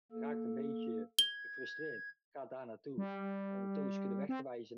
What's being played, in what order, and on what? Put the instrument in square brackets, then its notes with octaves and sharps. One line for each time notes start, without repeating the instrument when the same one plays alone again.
[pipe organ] A#3 A4
[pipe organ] G#6 [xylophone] G7
[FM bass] G3
C4